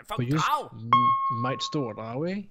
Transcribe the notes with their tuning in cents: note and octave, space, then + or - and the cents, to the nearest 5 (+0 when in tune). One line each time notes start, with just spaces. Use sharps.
C#6 -40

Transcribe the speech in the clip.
på jysk, m- meget stor drag, ikke?